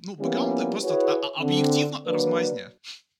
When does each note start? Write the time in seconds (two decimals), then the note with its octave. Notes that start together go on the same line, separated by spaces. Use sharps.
0.21 F3 G3 A#3 B3 C#4 E4
0.83 E4 F#4 G#4 B4 C#5
1.40 D3 C4
2.06 F#3 A#3 D4 B4